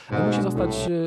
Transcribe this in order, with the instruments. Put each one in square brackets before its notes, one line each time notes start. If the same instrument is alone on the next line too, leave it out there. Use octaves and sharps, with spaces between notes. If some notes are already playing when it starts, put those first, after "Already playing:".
[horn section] G#2 [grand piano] B2
[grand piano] G#3 D4
[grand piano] C2 [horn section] A2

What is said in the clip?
musi zostać